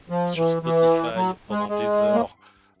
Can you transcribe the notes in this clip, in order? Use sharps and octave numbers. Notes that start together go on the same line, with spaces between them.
F3
E3
E3
F#3
G#3
G#3
A#3